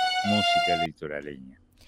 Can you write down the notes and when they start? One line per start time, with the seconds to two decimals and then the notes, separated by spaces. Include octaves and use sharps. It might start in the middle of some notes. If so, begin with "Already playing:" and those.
Already playing: F#5
0.26 F5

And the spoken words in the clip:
música litoraleña.